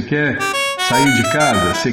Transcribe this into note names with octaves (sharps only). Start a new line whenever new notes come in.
G4
C#5
F#4
A#4
F#5
E5
F5
D#5
E4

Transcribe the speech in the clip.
quer sair de casa, você